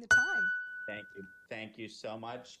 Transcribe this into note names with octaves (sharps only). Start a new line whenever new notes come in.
F#6